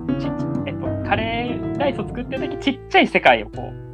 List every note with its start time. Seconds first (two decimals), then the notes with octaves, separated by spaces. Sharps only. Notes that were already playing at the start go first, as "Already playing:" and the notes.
Already playing: E2
0.09 C#3 E3 C#4
0.23 E2 D4
0.39 C#3 E3
0.55 G2
0.71 E3
0.85 C2 D#4
1.01 B2
1.17 F2
1.32 C3 D#3
1.48 F#2 E4
1.62 D3 E4
1.78 F#2 F4
1.94 D3
2.09 F2
2.25 C3 E3
2.40 F4